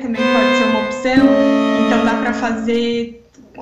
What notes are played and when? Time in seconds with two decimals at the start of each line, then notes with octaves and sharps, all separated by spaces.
0.16 B3 C5
1.17 A3 C#4 D#5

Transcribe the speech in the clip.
Também pode ser uma opção. Então, dá para fazer